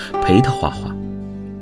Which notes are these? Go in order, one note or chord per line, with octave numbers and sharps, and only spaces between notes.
G4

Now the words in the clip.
陪她画画。